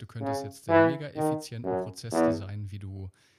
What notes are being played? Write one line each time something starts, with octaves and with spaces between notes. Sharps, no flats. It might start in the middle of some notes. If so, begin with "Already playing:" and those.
C#3
E3
D#3
F#2
E2